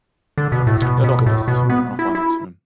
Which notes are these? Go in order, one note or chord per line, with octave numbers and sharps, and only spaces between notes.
D3
B2
A2
B2
B2
A2
B2
B3
E4
E4